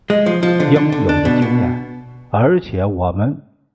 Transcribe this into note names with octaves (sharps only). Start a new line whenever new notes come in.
G#3
F3
F3
D3
D3
D3
D4
B2
B2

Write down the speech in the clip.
应有的经验，而且我们。